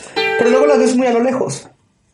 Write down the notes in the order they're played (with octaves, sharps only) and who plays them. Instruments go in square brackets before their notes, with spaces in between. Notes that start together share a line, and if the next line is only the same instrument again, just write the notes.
[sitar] G4 A4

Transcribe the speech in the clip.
Pero luego las ves muy a lo lejos,